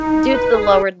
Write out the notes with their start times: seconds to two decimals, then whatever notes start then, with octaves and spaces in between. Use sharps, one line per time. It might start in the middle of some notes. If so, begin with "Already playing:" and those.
Already playing: D#4
0.34 B4
0.54 G#4